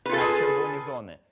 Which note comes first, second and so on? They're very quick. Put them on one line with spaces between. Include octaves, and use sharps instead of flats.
B4 F4 A4 G#5 G#4